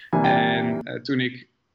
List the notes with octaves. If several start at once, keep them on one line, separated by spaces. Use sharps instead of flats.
C3 E3 G3 A#3 D4 G#5
G5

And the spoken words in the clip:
En toen ik